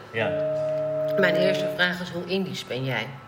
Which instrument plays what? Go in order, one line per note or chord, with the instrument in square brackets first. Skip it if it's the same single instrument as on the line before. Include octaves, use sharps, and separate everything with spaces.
[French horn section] D3 D#5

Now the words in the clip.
Ja, Mijn eerste vraag is hoe Indisch ben jij?